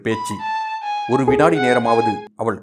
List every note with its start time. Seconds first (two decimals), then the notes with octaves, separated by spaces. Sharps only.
0.11 B5
0.40 A5
0.83 G#5
1.28 G#4
1.56 F#5
1.85 G#5